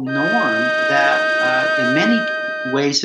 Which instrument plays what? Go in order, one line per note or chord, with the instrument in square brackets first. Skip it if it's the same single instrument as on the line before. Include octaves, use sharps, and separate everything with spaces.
[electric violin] D#5 G6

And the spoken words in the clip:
norm that uh, in many ways